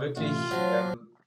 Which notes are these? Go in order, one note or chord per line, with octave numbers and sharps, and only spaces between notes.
A1 F4
F#3 C5 C#5 A5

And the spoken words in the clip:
wirklich, ähm,